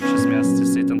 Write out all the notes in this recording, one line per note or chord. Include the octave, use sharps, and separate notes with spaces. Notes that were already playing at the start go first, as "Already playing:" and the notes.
Already playing: B3 C#4
A#2
F#3